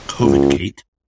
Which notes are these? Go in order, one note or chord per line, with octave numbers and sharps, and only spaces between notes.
C#2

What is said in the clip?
COVID gate,